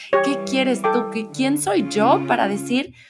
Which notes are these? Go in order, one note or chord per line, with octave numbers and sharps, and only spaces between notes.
E3 G3 G4 C#5
A4 G5 D6
D3
C#3 C#4 F4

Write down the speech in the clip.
¿qué quieres tú? ¿Qué, ¿Quién soy yo para decir